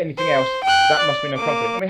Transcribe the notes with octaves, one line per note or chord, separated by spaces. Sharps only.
C5
G5 F#6
D5
A#3 D6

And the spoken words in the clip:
anything else. That must be no comforting. I mean,